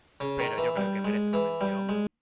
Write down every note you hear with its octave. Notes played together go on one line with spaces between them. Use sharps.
C#3
D#3
E3
G3
G#3
E3
G3
G#3